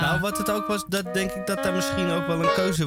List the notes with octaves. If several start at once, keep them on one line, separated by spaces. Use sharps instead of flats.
F#6
D#4 D6
B3 D#5
C#4
G#3 A#4 C#5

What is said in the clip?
Nou, wat het ook was, dat denk ik dat daar misschien ook wel een keuze